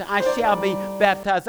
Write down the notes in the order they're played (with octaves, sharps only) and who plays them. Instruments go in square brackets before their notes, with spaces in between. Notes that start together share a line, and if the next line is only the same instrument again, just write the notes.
[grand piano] C5
D#4 D5
D5
G3